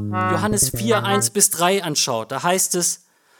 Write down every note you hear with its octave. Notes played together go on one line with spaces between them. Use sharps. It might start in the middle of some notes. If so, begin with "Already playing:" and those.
Already playing: G#2
F#3
A#2
C3
A#2
G#3
C4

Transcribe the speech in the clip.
Johannes 4, 1 bis 3 anschaut, da heißt es,